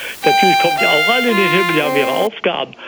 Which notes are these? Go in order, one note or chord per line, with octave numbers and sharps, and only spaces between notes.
G5
F5
F4
C4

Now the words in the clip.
natürlich kommt ja auch alle in den Himmel, die haben ihre Aufgaben.